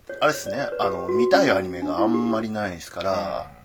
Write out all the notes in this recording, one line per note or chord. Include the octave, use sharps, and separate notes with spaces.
C#5
C#5
D5
C#5
B4
G4
F#4
C#4
D4
E4
G4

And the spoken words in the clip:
あれですね。あの見たいアニメがあんまりないですから、